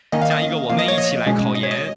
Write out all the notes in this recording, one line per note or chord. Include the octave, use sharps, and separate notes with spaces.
D#3 A#3 C#4 D#5
F5
D#5
A#2 F3 A#3 F5
D#5
C#5
D#5
B2 G#3 C#4
D#5
C#5
D#5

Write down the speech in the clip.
下一个，我们一起来考研。